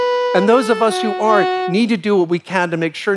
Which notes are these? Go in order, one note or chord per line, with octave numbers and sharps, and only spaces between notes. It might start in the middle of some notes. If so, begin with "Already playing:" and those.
Already playing: B4
A4
F#4
F#4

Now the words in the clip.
And those of us who aren't need to do what we can to make sure